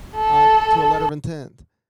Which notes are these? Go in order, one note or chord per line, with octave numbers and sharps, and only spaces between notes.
A4